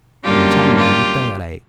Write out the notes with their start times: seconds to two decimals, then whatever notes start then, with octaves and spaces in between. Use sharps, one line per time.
0.25 F#2 D3 G3 A#3 F4 G4
0.77 F4 G4